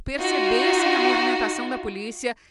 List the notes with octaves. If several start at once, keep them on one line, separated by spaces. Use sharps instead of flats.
D#4 F4 F#4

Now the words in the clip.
percebessem a movimentação da polícia